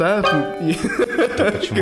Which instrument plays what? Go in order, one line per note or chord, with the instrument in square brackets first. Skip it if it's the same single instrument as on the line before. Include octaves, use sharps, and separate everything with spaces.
[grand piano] G4 D5 F#5 [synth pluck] C#5 D#6 G6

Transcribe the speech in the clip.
а? Почему